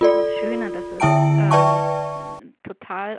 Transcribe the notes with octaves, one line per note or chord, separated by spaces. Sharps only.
F4 A4 D5
D3 E4 E5 G5 A5 D7
B4 D5 E5 G5 A5 C#6